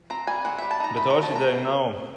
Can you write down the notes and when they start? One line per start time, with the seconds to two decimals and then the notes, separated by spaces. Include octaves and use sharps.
0.10 C4 A#5
0.27 G3 G#5
0.45 C4 F#5
0.58 G3 E5
0.71 A5
0.80 D#4 A#5
0.97 A3 B5
1.10 F#3 A#5
1.23 A5
1.31 A3 A#5
1.49 F#3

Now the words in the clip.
Bet orhideja nav